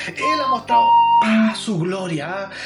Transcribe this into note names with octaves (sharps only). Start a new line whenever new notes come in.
C6
A#5
A3